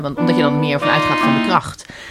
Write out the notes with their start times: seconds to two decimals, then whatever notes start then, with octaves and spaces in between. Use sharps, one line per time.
0.18 B3 D4
0.82 D#4 F4 D5 C6
1.21 A#3 E4 D6